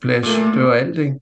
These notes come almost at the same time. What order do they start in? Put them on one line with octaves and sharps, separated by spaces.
A#2 A3 A#3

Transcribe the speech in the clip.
plads. Det var alt, ikke?